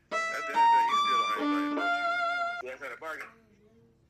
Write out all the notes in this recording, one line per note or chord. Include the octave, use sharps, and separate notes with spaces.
E5
A#5
D6
D4
F5